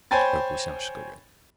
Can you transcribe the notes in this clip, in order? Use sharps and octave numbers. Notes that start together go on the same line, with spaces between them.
C5 C#5 G5 G#5 B5 A6